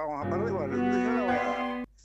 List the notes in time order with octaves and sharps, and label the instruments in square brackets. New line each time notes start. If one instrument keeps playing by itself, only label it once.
[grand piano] G2 A#2 C#3
[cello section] B3 [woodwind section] F#4
[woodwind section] G4 D5 C6 [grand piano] F#5 G#6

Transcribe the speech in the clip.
vamos a perder. Bueno, yo la voy a dar.